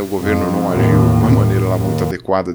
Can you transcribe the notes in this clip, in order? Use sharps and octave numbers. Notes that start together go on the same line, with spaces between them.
F2
D#2 A2
A2
D#2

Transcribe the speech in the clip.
O governo não agiu de uma maneira lá muito adequada